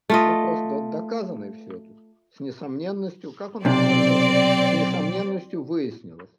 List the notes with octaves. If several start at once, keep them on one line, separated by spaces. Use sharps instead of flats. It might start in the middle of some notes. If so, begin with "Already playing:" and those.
A3 F4 D#5
B1 C3 C4 D5